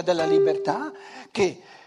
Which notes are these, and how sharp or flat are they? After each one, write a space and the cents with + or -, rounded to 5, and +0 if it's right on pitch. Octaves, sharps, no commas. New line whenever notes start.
G4 +15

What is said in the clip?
della libertà che